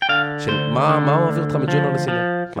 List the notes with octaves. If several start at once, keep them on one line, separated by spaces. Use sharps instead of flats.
G5
D3 F5
D2 C5
D3
D2
F3
F3